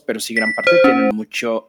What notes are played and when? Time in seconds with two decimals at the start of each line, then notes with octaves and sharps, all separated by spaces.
0.37 B6
0.67 C5
0.84 C#4